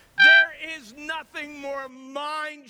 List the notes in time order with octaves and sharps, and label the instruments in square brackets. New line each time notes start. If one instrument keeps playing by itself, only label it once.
[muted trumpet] G5